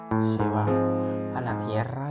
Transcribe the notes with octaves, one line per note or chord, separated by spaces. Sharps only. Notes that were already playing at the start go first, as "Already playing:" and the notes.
Already playing: E3 A3
A2
G#2
F3 G#3 C4
G#2